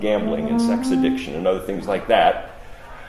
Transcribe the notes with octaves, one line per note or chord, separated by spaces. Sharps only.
A3
A3
A#3
C4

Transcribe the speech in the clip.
gambling and sex addiction and other things like that.